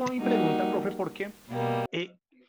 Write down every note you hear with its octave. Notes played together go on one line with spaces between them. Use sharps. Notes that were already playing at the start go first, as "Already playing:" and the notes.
G3 A#3 D#4 F#4
B2 G3 A#3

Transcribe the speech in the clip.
va mi pregunta, profe, porque eh,